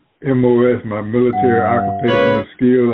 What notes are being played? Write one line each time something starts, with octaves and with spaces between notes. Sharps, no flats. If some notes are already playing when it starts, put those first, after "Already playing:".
G2 F#5
F5
C#2 A#3 B4 C#5 G#6 F#7